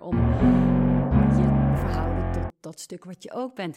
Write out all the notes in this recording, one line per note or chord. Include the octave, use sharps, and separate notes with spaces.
D1 A#2
F#1 C#3 F#3 B3
C#2 C#3 G#3 A#3
F1